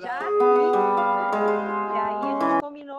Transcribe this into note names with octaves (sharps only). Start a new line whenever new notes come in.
G#4
B3
F#5
G3
F5
G#3
C5
C#4
E3